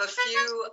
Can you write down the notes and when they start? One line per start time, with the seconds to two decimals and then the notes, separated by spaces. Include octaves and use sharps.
0.18 B4
0.35 C#5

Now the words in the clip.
a few